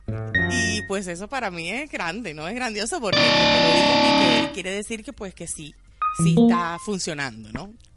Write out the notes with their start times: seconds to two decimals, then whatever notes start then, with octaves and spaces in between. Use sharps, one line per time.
0.08 A2
0.35 F#2 F3 A#6
3.13 D#4 D5
6.02 D#6
6.19 E3
6.37 A#3
6.54 C6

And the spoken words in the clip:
y pues eso para mí es grande, ¿no? Es grandioso porque que te lo digan y que quiere decir que pues que sí, sí está funcionando, ¿no?